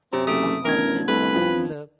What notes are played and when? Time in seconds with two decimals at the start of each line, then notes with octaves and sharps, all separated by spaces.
0.13 F#2 C3 C4 C#4 G4 A#5
0.27 F#1 A3 D#6 D7
0.65 A1 B3 D4 A#4 G#6
1.08 C2 A3 B4
1.34 F2 F3